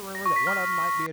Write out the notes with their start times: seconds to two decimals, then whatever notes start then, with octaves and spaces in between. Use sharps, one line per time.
0.15 A#6
0.26 C#6
0.36 B6
0.47 F6